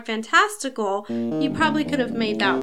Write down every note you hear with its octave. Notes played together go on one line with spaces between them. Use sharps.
A#2
D#3
G1
D2
E2
D#1
A2
C3